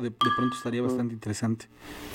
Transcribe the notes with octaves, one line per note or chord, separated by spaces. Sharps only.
D6 G#6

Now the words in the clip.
De, de pronto estaría bastante interesante.